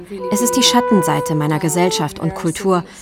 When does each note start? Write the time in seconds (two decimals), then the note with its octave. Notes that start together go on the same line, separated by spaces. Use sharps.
0.21 B4
1.69 A4